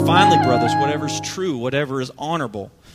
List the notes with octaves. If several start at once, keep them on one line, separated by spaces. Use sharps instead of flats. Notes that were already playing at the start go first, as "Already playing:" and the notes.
Already playing: G#2 D#3 C#4 F4
G#5
F5
G#5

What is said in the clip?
Finally, brothers, whatever is true, whatever is honorable,